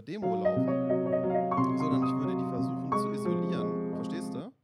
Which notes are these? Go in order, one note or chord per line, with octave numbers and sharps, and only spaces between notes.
F#3 F5
D#5
C3
C#5
F#3 D#5
C#5
D#5
F#3
F5
D#5
C#6
C3 C6
C6
C3
D#6
F#3
C3
G#3 C#6
F3
G#3
G#3